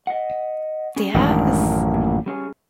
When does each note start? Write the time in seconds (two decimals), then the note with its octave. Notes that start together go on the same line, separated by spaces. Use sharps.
0.07 D#5 F#5
0.96 C#4 G#4
1.14 A1 F#2 D#3 F#3 G#3 D4
1.94 A#2
2.26 G3 C#4 G#4